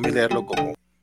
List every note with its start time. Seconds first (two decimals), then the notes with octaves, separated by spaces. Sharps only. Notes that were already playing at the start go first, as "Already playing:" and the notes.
0.04 D3 F#5 A5
0.31 G3
0.53 F#5
0.57 D3 D#5 G5